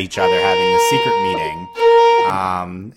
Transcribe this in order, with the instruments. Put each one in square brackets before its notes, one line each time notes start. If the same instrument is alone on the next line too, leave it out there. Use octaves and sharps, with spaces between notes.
[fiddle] A#4
A#4